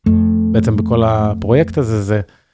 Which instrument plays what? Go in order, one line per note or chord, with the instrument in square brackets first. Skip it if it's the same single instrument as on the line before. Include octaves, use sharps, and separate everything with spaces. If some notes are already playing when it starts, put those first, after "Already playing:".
[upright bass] F2 [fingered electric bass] A3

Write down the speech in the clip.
בעצם בכל הפרויקט הזה, זה,